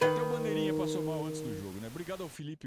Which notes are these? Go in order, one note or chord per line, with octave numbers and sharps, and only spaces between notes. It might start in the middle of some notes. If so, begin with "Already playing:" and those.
D#3 B4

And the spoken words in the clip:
que até o Bandeirinha passou mal antes do jogo, né? Obrigado ao Felipe